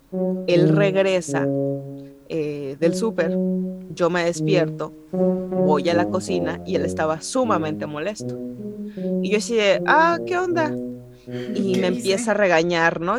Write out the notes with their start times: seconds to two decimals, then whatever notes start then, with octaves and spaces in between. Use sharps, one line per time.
0.13 F#3
0.52 D#3
1.28 C#3
2.81 F#3
3.20 F#3
4.35 D#3
5.13 F#3
5.51 F#3
5.89 G#2
6.28 F2
6.67 F#2
7.43 G#2
8.19 B2
8.59 G#3
8.97 F#3
9.74 F3
10.12 A#2
10.51 B2
11.27 B2
11.66 B2